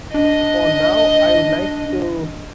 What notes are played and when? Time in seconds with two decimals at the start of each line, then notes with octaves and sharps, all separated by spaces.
0.14 D4 D#5